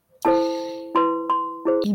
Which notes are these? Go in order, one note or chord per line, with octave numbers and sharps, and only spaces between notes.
E4 A4 C5 A5
E4 B4 C6
C6
E4 G#4 C5